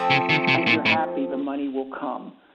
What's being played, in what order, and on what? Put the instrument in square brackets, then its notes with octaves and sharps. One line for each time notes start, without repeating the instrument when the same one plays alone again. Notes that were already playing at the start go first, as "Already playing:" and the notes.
Already playing: [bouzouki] F3 A3 C4
[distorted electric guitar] C#3
D#3
C3
A#2
A2